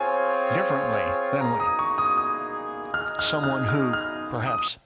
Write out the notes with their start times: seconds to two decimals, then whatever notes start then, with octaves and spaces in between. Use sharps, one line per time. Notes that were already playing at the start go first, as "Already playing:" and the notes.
Already playing: C4 F4 G#4 C#5 G#5
1.41 A#3 D#4 G#4 A#5
1.60 D#6
1.79 C#6
1.98 D#6
2.17 D#6
2.94 D#4 G#4 D#5 F6
3.19 F6
3.44 F6
3.69 F6
3.93 F6
4.46 D#6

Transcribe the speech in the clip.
differently than we, someone who perhaps